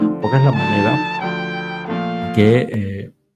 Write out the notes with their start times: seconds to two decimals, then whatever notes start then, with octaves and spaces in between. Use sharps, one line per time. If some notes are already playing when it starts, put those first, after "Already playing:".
Already playing: D3 F3 C4
0.23 A#5
0.55 D2 D3 F3 A5
1.21 D2 D3 F3 G5
1.87 A#2 F3 A3 F5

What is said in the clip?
porque es la moneda que, eh,